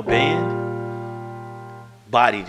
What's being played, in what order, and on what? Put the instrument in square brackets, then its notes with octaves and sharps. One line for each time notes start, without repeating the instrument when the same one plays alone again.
[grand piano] A#2 G3 F4 G4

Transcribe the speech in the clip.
band. Bodied